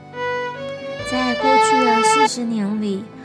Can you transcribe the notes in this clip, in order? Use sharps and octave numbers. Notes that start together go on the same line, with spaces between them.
B4
C#5
D5
A4